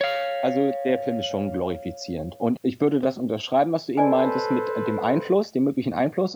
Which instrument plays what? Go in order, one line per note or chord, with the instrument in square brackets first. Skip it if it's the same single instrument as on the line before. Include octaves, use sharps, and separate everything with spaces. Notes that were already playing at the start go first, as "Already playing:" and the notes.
[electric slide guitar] C#5 F5
[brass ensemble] A4 B4 C5 [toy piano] D5 D#5 G#5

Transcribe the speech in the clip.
Also der Film ist schon glorifizierend. Und ich würde das unterschreiben, was du eben meintest, mit dem Einfluss, dem möglichen Einfluss